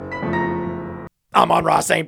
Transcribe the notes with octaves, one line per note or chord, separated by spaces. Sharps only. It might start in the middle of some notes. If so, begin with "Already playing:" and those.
Already playing: F#1
B5 B6
F2 C#3 F3 A3
A#5 A#6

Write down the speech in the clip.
Amon-Ra St.